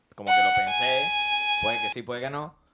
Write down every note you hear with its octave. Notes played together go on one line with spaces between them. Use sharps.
F#5
G#5